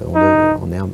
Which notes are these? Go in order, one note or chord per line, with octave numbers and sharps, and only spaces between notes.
D#4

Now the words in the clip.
euh, on, est